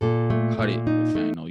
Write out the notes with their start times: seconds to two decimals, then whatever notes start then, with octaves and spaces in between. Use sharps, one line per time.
0.01 A#2 A4
0.30 A3
0.59 A#2
0.87 D#4
1.15 A3